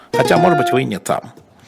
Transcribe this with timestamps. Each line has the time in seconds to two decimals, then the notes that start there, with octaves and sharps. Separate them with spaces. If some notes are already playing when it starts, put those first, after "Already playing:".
0.14 A#4
0.25 G#4
0.36 F4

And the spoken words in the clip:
Хотя, может быть, вы и не там.